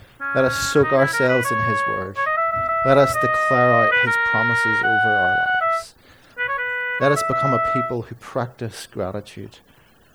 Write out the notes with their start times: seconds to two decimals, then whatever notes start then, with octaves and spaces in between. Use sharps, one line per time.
0.21 C#4
0.75 C#4
0.83 D#4
0.97 E4
1.14 A#4
1.29 B4
1.45 C#5
2.17 C#5
2.26 D#5
2.37 E5
2.52 E5
2.68 E5
2.99 E5
3.14 D#5
3.92 B4
4.07 A#4
4.84 F#5
5.46 F#5
5.61 E5
6.39 B4
6.48 C#5
6.58 B4
7.01 C#5
7.16 E5
7.32 E5